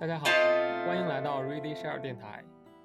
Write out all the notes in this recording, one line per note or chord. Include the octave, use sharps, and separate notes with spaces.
A3 C4 F4 D#5